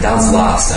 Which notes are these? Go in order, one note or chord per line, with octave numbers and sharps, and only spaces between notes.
A3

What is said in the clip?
does last